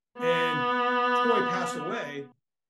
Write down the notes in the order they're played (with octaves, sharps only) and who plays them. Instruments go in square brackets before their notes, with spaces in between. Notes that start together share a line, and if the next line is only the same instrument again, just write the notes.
[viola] B3